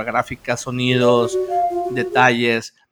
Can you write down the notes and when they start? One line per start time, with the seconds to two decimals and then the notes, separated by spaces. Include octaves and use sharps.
0.88 G4
1.01 D5
1.15 F#4
1.32 F#4
1.49 F5
1.70 F4
1.84 F#4
1.98 F#4
2.11 G#4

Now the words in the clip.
a gráficas, sonidos, detalles.